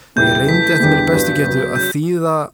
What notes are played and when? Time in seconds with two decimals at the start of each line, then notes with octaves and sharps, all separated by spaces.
0.16 E2 C#3 E3 G3 G6
0.48 C#3 E3 A3 E4 B6
0.80 E2 D3 G3 B3 D4 B6
1.12 G2 F#3 B3
1.44 C#3 F#3 B3
1.75 F#3 C#4 G6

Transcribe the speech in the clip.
og ég reyndi eftir minni bestu getu að þýða